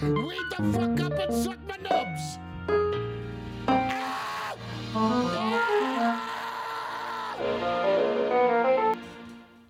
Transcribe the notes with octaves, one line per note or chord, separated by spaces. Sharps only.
D3
C6
F#6
G#2
A#3
D3
D5
A#3
F#5
G#4
C4
A3
B3
F3
A3
A#4
G#4
C4
A#3
C#2
F3
G3
C#2
C#2
B3
A#3
C4
A4